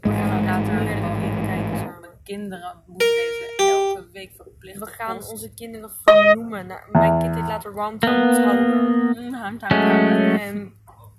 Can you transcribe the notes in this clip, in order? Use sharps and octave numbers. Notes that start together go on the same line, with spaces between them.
A1 G#2 G#3
A#4
G4
D#5
E2
A#3 B3
F#3 G#3 A3 C#4